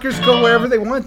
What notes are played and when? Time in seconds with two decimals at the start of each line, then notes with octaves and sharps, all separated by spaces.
0.12 D#2 D3 F3
0.23 C#5
0.33 D5
0.44 D#5